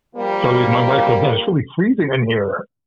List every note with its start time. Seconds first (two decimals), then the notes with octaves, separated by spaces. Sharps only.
0.15 F3 G3 A#3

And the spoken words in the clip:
So my wife goes, "Man, it's really freezing in here."